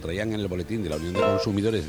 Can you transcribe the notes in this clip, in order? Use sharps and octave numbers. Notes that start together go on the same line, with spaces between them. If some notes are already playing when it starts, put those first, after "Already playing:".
A#4 C5 E5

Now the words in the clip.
traían en el boletín de la Unión de Consumidores